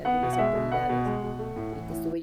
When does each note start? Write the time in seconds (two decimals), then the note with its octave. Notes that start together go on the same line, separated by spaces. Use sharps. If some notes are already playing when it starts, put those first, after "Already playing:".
0.05 B3 F#5
0.23 B2
0.33 F#5
0.38 G#3 E5
0.55 B2
0.72 B3 F#5
0.89 B2
1.05 G#3
1.22 B2
1.39 A3
1.56 A2
1.72 E3
1.89 A2